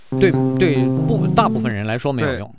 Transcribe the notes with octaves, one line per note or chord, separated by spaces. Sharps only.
C3
C3
C3
D#3
F#3
A3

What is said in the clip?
对对，不大部分人来说没有用。